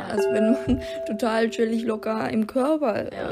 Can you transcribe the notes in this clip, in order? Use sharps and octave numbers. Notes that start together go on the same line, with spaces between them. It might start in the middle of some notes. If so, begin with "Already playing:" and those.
G4 E5